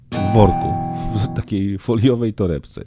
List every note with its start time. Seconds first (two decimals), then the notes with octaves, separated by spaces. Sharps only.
0.12 F#2 B2 E3 A4 F#5 G5